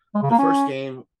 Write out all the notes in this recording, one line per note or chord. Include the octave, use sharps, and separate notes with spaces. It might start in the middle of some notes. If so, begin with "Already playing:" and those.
G#3
C#3
A#3
C#4